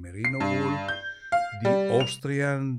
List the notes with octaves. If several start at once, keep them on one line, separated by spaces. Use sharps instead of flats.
C7
G2
G6
F5
G3
F7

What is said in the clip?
merino wool. The Austrian